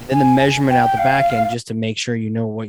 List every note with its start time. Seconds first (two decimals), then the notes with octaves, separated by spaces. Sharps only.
0.12 G#5
0.69 G5
0.98 F5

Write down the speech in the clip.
and then the measurement out the back end just to make sure you know what